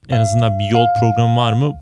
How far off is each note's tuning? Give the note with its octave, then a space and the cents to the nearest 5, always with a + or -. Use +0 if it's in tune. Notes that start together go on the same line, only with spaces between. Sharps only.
F5 -45
F5 +15